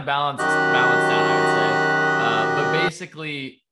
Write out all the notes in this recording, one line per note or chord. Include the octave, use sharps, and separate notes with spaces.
F#2 D#3 F#4 G4 D#5 F#6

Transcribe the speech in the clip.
of balanced balanced out. I would say. Uh, but basically,